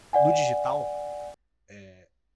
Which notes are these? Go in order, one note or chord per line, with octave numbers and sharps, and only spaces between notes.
D5 F#5 G#5